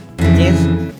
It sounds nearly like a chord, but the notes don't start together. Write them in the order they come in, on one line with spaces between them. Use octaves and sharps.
F2 E3 C#3